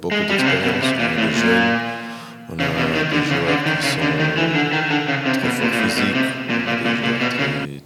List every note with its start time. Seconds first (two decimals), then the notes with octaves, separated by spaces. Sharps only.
0.11 G#3
0.30 G3
0.39 C3
0.47 C#3
0.64 B2
0.82 C3
0.99 A#2
1.18 A2
1.35 A#2
2.60 C#3
2.77 B2
2.95 D#3
3.12 D3
3.31 C#3
3.48 D3
3.66 D#3
3.84 C#3
4.01 D3
4.19 D#3
4.37 E3
4.55 D3
4.72 D#3
4.90 D3
5.08 C#3
5.26 C3
5.44 B2
5.61 A#2
5.73 A#2
5.79 A2
5.97 B2
6.15 C3
6.50 A#2
6.67 A#2
6.85 A#2
7.03 A#2
7.21 B2
7.39 C#3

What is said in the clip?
beaucoup d'expérience. On a des jeunes. On a des joueurs qui sont très forts physiques. On a des joueurs très